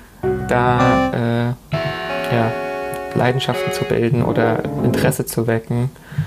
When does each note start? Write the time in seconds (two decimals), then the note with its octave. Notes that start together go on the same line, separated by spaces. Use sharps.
0.23 C2 A2 F#4
0.78 C4 D5
1.73 E4 F#4 G#4 E5
2.10 C#4
3.54 F#3 G#4
4.21 A#2 E3 D4
4.38 D#4 G#4 A#4 B4 F#5
4.64 C#2 D3
4.78 A2 E3 F#3 G#3 A3 C4
4.94 G#2 D3 F#3 G#3 B3 C#4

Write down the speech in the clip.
da äh, ja, Leidenschaften zu bilden oder Interesse zu wecken